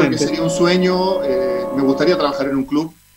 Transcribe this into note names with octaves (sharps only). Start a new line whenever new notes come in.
F3 G#3 D4 C#5